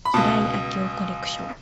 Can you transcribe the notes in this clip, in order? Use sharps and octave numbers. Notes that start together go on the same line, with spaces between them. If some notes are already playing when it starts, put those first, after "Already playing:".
B5
C#2 B2 A5